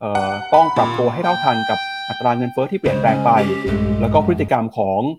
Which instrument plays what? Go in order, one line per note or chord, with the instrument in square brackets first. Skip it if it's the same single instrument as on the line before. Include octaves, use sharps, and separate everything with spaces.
[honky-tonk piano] F#5
B5
A#2
[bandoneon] G5
[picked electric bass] C#3 G#3 [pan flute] C5
[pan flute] C#4
G4
[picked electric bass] A#1 G2 A3 [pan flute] G#3
[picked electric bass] F#2